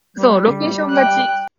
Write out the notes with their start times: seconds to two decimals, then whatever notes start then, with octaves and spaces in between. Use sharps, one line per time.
0.17 G3
0.90 G5 F#6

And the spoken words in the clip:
そう、ロケーション勝ち。